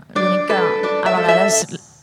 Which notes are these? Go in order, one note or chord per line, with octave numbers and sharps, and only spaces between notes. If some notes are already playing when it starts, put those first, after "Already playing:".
D4 D5
A4 B4
D4 D5
E5
A4
E5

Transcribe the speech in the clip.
L'únic que a vegades